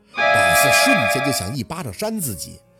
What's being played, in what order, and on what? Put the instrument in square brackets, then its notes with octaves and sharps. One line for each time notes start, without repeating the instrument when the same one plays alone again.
[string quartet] D5 E5 F5 G#5 D6 D#6